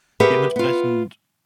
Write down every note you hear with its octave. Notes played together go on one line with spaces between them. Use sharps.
G4 G#4 A#4 B4 E5 F#5
B3 F4